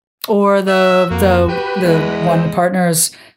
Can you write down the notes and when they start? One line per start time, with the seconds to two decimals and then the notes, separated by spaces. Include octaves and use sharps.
0.67 E5
1.11 F2 A#3 F#4
1.49 G4 B4
1.84 E2 G#3
2.27 E3 C5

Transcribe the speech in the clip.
or the the the one partner's